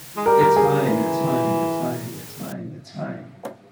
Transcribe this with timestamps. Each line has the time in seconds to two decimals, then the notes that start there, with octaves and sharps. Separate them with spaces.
0.17 G#3
0.26 G3 A#4
0.41 A#4
0.56 G#4
0.82 F3
0.87 E3